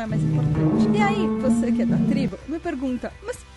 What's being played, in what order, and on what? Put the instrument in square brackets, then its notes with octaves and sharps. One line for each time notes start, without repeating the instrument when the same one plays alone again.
[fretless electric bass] B2 G3 C4 [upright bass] D#3
[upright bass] D3
D3
D#3
A3
G#3
A3
A#3
[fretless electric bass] D#3 F#3 A3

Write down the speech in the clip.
é mais importante. E aí, você que é da tribo, me pergunta, mas